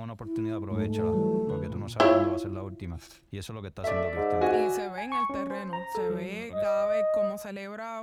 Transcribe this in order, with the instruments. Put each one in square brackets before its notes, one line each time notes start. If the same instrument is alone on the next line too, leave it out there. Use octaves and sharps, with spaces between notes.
[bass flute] E4
[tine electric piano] G#2 [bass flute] A3
[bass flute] A3
[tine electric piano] E3 F#3 G3
D3 B4
A#2
[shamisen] E4 F4 C#5
[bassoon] A3 [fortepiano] D5 E5
[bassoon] G#2
[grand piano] F#4 G#5
[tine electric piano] G#5
C#6
C#4
C5
A#5
A4
F#3
[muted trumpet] D#5